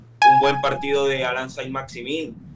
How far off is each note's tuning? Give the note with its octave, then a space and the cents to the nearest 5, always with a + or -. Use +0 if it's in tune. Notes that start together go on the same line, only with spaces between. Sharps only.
G#5 +5